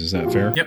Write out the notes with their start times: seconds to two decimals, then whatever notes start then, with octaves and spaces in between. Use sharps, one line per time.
0.16 G4
0.25 A#2 F3 F4